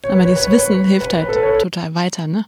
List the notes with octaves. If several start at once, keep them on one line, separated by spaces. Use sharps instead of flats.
C#5
B4
C#5
B4
C#5
B4
B4
B4
A4
B4
C#5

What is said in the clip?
Aber dieses Wissen hilft halt total weiter, ne?